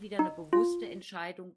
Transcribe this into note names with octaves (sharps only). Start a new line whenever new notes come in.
D#4
F4